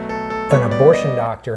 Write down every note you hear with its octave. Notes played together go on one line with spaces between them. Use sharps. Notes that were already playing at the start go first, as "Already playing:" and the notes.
Already playing: B2 F#3 A3
A4
A4
B2 G3 B3 C#5
D5
D#5